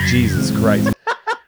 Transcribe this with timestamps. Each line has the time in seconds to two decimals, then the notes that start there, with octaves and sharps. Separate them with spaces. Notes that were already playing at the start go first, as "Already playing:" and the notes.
Already playing: F2 C#3 F#3
0.35 A2 E3 G#3 C4